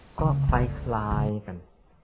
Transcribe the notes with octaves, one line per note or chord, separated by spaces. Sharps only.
C#3
D3
C#3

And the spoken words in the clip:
ก็คล้ายๆกัน